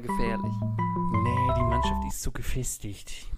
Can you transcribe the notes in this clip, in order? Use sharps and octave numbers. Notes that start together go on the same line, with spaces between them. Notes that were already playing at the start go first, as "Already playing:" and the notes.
G3 B5
G3
A2
A2
F3 B5
F3
G2 C6
B5
G2
B5
C2 E5
C6
C2
B5
G3 A5